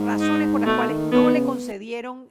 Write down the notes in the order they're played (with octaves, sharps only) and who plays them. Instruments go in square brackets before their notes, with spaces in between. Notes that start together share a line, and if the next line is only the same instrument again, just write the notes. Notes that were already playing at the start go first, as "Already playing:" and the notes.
Already playing: [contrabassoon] G#2
[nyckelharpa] D#4
[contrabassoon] B2 [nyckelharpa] A3
[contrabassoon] D#3
[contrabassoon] D#3 [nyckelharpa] B3
[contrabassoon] C#3